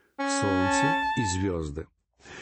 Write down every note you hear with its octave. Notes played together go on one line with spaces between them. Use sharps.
C#4
A5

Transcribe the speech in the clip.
солнце и звезды.